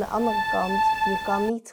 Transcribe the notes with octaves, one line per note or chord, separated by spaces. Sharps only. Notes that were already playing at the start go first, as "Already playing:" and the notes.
A5